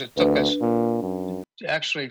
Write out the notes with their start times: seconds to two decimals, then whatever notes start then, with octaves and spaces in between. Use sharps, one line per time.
0.17 D2 D4 B4
0.61 A#2
1.03 F#2